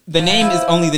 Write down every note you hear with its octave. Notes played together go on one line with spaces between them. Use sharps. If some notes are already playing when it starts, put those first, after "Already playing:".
F3
F3
E4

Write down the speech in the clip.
the name is only the